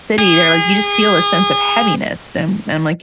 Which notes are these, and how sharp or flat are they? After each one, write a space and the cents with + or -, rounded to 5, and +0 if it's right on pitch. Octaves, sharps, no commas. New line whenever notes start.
G#4 -35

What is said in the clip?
city. They're like, you just feel a sense of heaviness. And, and I'm like,